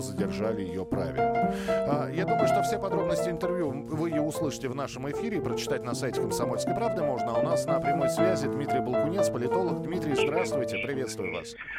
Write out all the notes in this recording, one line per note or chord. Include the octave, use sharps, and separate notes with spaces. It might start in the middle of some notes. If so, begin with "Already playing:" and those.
Already playing: C3
G3
A#3
A#3
C3
A#3 F5
F5
G3
A#3 E5
C3
E3
F5
C3 E5
F5
A#3
E3 A#4
C5
D5
A#3 E5
A#3 C5
A#2
A#2
E5
A3 D5
C5
A#2
A#2
A#2
A4
A3 G4
G4
A#2
A4
A3 A4
C3
G4
F3 A4
A#4
C3 C5
D5
C3 F5
E5
A3
D5
A3 F5
D5
C3
D5
E3 E5
F5
E3
E5
A2 E5
A2
A2 F5
A2 E5
A2 D5
A#3
A#4
E3
A2
G4
A2 A4
A#4
A2
D5
A#3
A2
A#3